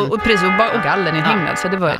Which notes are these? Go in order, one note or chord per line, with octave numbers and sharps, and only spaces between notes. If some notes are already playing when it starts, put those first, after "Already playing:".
B3 D4 G4 G#4
G4
G#4